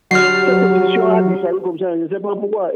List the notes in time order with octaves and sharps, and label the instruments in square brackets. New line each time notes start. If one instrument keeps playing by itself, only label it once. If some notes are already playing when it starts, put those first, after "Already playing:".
[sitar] D3 G3 [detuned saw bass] F#3 [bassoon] F#4 [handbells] F6 C7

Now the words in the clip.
Cette institution a disparu comme ça, je ne sais pas pourquoi.